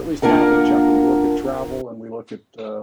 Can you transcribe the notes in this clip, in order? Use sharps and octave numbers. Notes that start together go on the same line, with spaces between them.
A#3 D4 F4 A#4 F#5